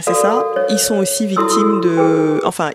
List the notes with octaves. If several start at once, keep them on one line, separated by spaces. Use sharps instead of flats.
F#4 A4 A#4 D5 F5
C#5
E4 F#4 A4 C6 D#6 E6
G#4 A#4 B4 G5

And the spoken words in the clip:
c'est ça. Ils sont aussi victimes de... Enfin,